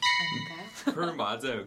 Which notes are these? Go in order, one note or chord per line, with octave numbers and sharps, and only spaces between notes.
B5 A#6 C7 C#7